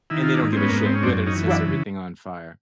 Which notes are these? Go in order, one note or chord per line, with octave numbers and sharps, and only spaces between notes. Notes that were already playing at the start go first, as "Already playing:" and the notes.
D#3 E4
F4
D4 E4
G#2
C4
B3 C#4
A#3
G#2
B3
C4
C#4
F#2 C4 D4
C#4 D#4
E3
D4 E4
C#3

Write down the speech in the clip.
and they don't give a shit whether it sets right. everything on fire.